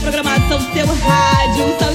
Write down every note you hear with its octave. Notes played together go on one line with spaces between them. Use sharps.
F4 D6
C#5 A#5
A#4 E5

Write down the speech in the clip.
programação do seu rádio. Um salve